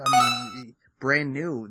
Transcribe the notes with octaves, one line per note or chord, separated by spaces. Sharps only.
D#6
F#5
E6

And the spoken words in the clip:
I mean, brand new.